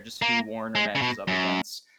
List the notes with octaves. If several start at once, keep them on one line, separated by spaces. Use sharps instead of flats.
A#3
G#3
C#3
B2
F#2